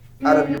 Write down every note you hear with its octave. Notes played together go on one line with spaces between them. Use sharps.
C#4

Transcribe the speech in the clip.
out of your